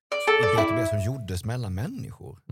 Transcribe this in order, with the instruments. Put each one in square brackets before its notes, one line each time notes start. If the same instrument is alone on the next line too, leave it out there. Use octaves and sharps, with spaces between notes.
[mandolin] D5
A4
D5
E4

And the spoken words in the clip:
i B2B som gjordes mellan människor.